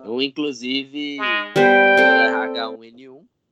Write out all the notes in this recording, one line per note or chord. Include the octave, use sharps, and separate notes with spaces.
G#3
G3 B3 C5 G5
C4 A4